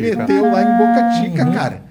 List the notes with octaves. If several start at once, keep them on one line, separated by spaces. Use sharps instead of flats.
A#3
C#4
A#3
A#3
B3